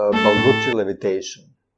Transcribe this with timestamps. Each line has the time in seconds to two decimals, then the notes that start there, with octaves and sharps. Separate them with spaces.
0.13 A3 A4
0.36 A2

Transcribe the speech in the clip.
Balducci Levitation.